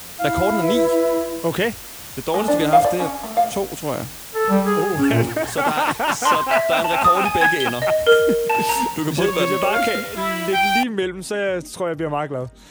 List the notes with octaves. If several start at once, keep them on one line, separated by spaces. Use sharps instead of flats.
E4 F5
B4 E5
G#3
D4
D#4
F5
D5
C#4
A3
F5
A4
G3
G#4
G#4
C#4
A#2
C6
E5
A5
D#6
G#5
G#6
G7
D#5
A#4
A5
A#5
C#5
F5
E4
G5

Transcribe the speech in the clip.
Rekorden er 9. Okay. Det dårligste, vi har haft, det er to, tror jeg. Uh, Så der er, så der er en rekord i begge ender. Du kan hvis, både jeg, være hvis jeg bare dårligste. kan ligge lige imellem, så jeg, tror jeg, jeg bliver meget glad.